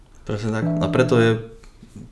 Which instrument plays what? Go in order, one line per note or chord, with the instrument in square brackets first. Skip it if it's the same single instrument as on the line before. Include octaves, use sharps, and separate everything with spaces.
[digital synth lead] E3 [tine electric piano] D4 E5